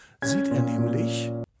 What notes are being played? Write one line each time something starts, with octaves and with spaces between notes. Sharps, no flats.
C#4 G#6
A#2
A#2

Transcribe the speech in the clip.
sieht er nämlich,